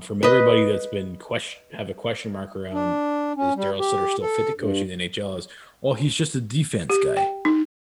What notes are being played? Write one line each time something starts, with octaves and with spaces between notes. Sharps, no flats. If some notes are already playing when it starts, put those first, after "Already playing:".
B4 D#5
D4
C#4
G3
G4
A4
G2
G4
G5
D#4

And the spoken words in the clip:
from everybody that's been question have a question mark around is Daryl Sutter still fit to coaching the NHL? Is well, he's just a defense guy.